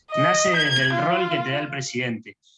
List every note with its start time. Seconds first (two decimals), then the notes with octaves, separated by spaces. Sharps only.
0.11 D#5
0.56 G#6
0.93 F4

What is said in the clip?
Nace desde el rol que te da el presidente.